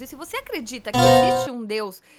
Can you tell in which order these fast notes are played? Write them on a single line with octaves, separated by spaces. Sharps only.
B3 F4 C5 D#4